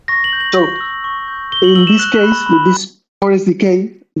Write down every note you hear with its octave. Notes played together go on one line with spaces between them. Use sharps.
C#6 A#6
F#7
G6
F#7
C#6
E6
C#6
G6
C#6 G7
F#7
E6 F#7
E7
F#6
B5
B5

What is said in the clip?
So in this case, with this Core SDK,